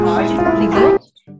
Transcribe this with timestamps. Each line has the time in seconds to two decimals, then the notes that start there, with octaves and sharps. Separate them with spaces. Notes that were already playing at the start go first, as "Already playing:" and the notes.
Already playing: A#2 G#3 G#4
0.17 E4
0.38 F4
0.46 E4
0.75 G4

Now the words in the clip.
Pode ficar à vontade. Ligou?